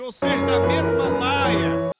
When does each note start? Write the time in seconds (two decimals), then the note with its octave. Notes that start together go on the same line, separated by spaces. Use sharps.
0.22 F#2 C#5
0.43 A#4
0.53 C#5
0.63 E3 B4
0.84 A#4
1.04 F#2 B4
1.36 B4
1.44 E3 C#5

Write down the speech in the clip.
ou seja, da mesma laia